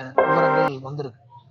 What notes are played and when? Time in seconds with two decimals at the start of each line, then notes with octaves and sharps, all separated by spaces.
0.18 G3 C4 G4 A#4 C5